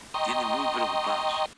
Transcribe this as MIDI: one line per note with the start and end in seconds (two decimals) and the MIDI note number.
0.14 1.46 75
0.14 1.46 79
0.14 1.46 82
0.14 1.46 84
0.14 1.46 85
0.14 1.46 87